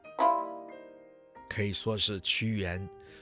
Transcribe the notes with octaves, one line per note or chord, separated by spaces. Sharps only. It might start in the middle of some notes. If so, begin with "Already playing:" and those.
G3 E4 F4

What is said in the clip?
可以说是屈原